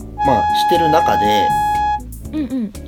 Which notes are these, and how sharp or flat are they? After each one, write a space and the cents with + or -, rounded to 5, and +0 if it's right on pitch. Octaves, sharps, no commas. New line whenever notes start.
G#5 +15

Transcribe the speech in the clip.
まあしてる中でうんうん。